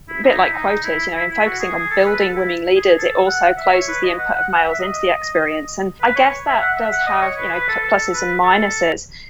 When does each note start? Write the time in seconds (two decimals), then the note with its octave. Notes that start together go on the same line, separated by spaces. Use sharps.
0.09 E4
0.23 D#4
0.38 E4
0.53 D#4
0.84 E4
1.14 E4
1.29 E4
1.45 F#4
1.60 G#4
1.75 G#4
1.90 A4
2.06 B4
2.20 A4
2.36 E4
2.76 G#4
2.97 A4
3.27 F#5
3.57 E5
3.72 C#5
3.88 B4
4.03 D#5
4.19 F#5
4.34 F#5
4.49 F#5
4.64 E5
4.79 D#5
6.01 B4
6.15 C#5
6.47 E5
6.61 F#5
6.77 E5
6.92 F#5
7.07 D#5
7.22 C#5
7.38 B4
7.53 B4
7.68 A4
7.84 A4
8.14 B4
8.44 A4